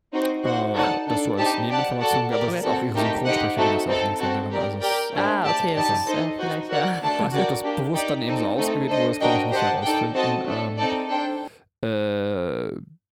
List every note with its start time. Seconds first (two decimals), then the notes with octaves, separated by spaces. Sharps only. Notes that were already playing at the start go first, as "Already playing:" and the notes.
0.13 C4 D#4 F#4 C5
0.44 F#4 C5 F#5
0.75 D#4 A4 D5 F#5 A5
1.06 D4 A4 D5
1.37 C4 D#4 G4 D5 A5
1.69 G4 D5 F#5 A5
2.00 F#4 A4 D5 F#5 A5
2.31 G4 A#4 D5
2.63 C4 F#4 A4
2.94 A3 D#4 G4 A#4
3.25 D#4 G4 C5 D#5 F#5
3.57 A3 C4 D#4 F#4 A4
3.88 C4 D#4 A4
4.20 C4 F#4 A4
4.51 G4 A#4 D5
4.82 G4 A#4 D5 G5
5.13 A3 D4 G4 C5
5.45 G4 D5 A5
5.76 D#4 G4 D5 A5
6.07 D#4 A4 C5 D#5
6.39 D#4 F#4 C5
6.70 F#4 A#4 D5 F#5
7.02 A3 D4 A4 D5 A5
7.32 F#4 A#4 D5 G5
7.64 A#3 D4 G4
7.95 D#4 G4 D5 G5
8.27 C4 D#4 A4
8.58 A3 C4 D#4 A4
8.89 D4 A4 C5 D#5
9.21 D4 F#4 A#4 D#5 G5
9.51 G4 C5 D#5 F#5 A5
9.83 D#4 A4 D5 G5
10.14 C4 F#4 A4 D#5 A5
10.46 A3 D4 A4
10.77 C4 D#4 A4 D5
11.09 D4 A4 C5 G5